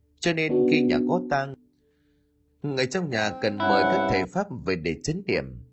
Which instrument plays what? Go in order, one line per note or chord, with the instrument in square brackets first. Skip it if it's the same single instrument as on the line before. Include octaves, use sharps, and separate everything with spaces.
[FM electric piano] B3 D4 D#4 F#4
[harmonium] C4
[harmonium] G2 C3 C#4 [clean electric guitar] E4 [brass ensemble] F#5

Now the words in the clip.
cho nên khi nhà có tang, người trong nhà cần mời các thầy pháp về để chấn điểm.